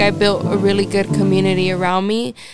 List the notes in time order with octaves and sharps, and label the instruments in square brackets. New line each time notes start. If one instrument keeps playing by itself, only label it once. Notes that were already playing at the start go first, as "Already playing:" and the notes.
Already playing: [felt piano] G1 G2 E3 A#3 E4
A2 F3 A3 D4 F4
E2 D3 A3 D4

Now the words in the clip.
I built a really good community around me